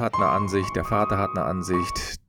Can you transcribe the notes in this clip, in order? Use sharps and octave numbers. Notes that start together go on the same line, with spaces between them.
C6
C#6
C6
C#6
D#6
C#6
D#6
C#6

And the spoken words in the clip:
hat eine Ansicht, der Vater hat eine Ansicht,